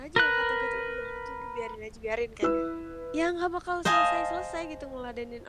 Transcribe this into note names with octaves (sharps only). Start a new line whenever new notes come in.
A#4 B4 F#6
E4 B4 E6
C5 D#5 F5 G#5 A5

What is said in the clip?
aja kata gue tuh udah jalan aja udah biarin aja biarin kayak. Ya nggak bakal selesai selesai gitu ngeladenin